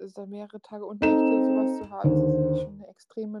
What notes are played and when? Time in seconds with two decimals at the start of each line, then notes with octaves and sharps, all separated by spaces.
1.02 C4 D#4 A4 E7
2.04 D#2 D3 C5